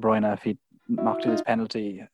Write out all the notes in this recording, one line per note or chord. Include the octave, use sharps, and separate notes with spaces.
E4 F#4
D#4 F4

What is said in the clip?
Bruyne, if he knocked in his penalty